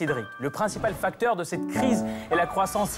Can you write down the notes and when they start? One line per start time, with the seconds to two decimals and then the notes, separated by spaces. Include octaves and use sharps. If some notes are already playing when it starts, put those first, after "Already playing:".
0.07 D6 G6
1.53 F#3 D4
1.74 A2 A3 C#5 F#5
2.31 F#5 D6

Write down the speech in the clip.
hydrique. Le principal facteur de cette crise est la croissance